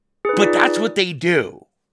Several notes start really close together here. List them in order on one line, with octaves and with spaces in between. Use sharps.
G#4 B4 D#4 F4 D5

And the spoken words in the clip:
but that's what they do.